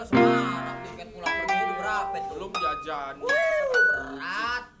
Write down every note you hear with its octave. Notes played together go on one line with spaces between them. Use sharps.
C3 A#3 F4
E4
G4
D#6
C#5
F#6